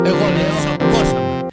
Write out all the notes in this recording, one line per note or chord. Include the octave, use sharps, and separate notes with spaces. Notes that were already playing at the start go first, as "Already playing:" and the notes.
Already playing: F3 C4 G4 A#4
D2 D3
D#2 D#3
D2 D3
D2 D3 F3 C4 G4 A#4
C3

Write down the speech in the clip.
Εγώ Ε, λέω- σο- γκώσαμε.